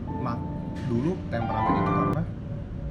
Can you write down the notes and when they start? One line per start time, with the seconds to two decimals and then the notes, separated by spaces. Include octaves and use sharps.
0.07 F2 D3 A3 A5
1.33 F5
1.41 G5
1.50 A5
1.58 B5
1.66 G2 D3 F3 A3 C6
1.86 D6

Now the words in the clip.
mak- dulu temperamen itu karena